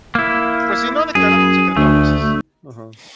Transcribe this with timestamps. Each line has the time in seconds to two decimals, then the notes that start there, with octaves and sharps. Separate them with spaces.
0.15 A#3 E4
1.15 F#2 G#4
1.77 D2 A3